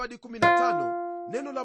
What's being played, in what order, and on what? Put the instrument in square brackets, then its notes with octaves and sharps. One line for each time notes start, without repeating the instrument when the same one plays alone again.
[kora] F4